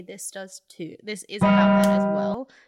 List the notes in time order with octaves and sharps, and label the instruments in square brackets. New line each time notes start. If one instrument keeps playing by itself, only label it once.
[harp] G3 B4 D#5 G5 F6 C#7